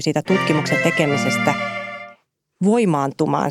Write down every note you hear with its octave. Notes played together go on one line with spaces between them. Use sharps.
C3 F3 A#4 D5
C5 E5
A#2 G3 D5 F5